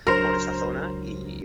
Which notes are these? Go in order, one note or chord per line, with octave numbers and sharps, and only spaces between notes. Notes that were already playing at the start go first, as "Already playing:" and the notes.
C#2 F#3 D4 A#4 C5 A#5